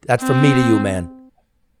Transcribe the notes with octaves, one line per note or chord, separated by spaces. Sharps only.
C4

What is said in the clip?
That's from me to you, man.